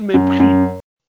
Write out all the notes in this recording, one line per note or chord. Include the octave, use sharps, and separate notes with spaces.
F#2
F#2